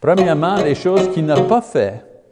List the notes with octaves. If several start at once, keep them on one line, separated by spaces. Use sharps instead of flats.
F#3 C#4 F4
F3 G#3 C#4
F#3 C4 D#4
C#3 F#3 A#3